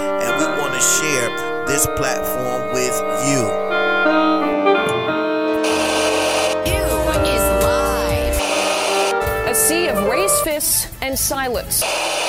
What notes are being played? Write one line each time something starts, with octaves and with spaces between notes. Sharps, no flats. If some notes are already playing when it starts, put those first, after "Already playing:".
Already playing: G3 D4
D#2 F4
D#4
F4
G3
D#3
A#3
D3 D#4
G2
D3
G2
D3
G2
D3 F4
G2 D#4
F2 D4
G4
A3 F4
A3 D#4
F2
A3
F2
F2
A3
D#4
G3 D4
A#3
G2
G3
G2 D#4
G3 G4
A#4
G2 A4
G3
D#3 D#5
D5
C5
D5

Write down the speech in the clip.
and we want to share this platform with you. You is live. A sea of raised fists and silence.